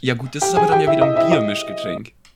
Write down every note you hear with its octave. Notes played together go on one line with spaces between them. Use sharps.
G4 G5
G#4 G#5
G4 G5
E4 E5
D#5
E4 E5
D#5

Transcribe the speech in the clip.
Ja, gut, das ist aber dann ja wieder ein Biermischgetränk.